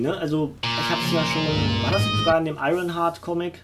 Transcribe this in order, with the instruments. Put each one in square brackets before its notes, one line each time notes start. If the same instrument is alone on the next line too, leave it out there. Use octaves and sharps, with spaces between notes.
[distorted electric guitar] A#2
[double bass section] C#3 F3
C#2 G2 A#3
[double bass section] A1 G#2 [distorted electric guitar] D#5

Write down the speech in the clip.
Ne? Also, ich habe es ja schon. War das sogar in dem Ironheart Comic?